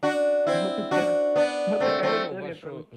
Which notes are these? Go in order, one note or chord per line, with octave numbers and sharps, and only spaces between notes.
D4 F#4
C4 E4
D4 F#4
B3 D4
A3 C4
A3 C4